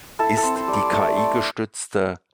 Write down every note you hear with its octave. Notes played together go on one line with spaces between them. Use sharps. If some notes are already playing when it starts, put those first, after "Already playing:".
E4 A4
A4
C4
C5
G3
D5
A3 D5
A3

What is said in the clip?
ist die KI-gestützte